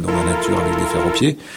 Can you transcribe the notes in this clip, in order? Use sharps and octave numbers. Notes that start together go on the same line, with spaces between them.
E4 F4 A4 A#4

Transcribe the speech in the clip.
dans la nature avec des fers aux pieds,